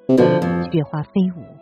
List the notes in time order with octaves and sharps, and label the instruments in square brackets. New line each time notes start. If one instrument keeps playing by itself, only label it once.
[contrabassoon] C3
[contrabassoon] B2 [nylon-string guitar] D3 F3
[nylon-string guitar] F2